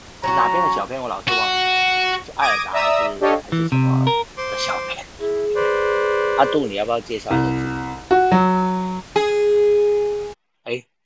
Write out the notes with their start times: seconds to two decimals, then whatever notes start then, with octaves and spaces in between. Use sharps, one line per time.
0.23 F#3 C#4 F#4 A#5
1.28 F#4
2.40 D6 D#6 G#6 A#6 D7 D#7
2.73 D5 E5 A#5 D#6 E6
3.20 D4 G4 A4 C#5 D#5 F5
3.52 E3
3.72 C3
4.07 A#4
4.37 C5 C6 D6
5.20 E4 G#4
5.55 B4 C5 D5
7.30 C2
8.11 F#4
8.32 F#3
9.16 G#4